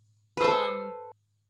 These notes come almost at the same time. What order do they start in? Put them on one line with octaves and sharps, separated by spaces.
B4 C5 A4